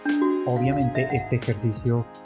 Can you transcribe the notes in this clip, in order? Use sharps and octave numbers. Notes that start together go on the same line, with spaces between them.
D4
F#4
F5
F5
E5
F#5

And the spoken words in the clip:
obviamente este ejercicio